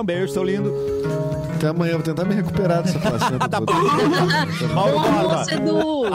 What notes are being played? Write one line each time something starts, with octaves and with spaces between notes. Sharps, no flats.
C#3
C#3
D#3
E3
E3
F#3
D#3
E3
E3
D#3
F#3
G#3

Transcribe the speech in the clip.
Um beijo, seu lindo. Até amanhã, vou tentar me recuperar dessa placenta. Tá toda. Mauro Bom Borba. almoço, Edu!